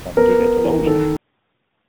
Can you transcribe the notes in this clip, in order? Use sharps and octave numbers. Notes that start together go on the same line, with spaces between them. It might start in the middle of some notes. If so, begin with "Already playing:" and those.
B3 A#4
B3
E3
D#3 A4